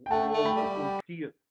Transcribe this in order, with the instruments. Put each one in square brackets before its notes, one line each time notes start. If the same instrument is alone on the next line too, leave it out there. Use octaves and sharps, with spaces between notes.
[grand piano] G5
[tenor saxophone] A3 [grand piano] F#5 A5
[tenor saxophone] A3
[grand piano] G5 B5
[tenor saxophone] G3